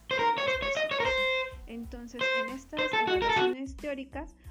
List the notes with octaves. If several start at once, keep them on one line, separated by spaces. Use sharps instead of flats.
C5
A#4
C#5
C5
C#5
D#5
C#5
A#4
C5
C5
C5
A4
F#4
A#4
A4
F#4